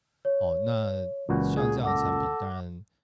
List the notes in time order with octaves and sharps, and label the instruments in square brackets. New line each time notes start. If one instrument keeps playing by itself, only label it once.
[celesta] C#5
[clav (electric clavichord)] C#2 A#2 F#4 [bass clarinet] E3
[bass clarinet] G#4
[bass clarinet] A4 [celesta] F#5 D6 A#6